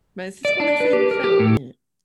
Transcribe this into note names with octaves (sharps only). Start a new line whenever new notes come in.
D5
D4
B4
G4
A#4
G4
A2